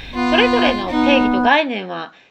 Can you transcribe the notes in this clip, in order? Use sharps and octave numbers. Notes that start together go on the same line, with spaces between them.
B3 F4
B3 D#4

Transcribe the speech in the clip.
それぞれの定義と概念は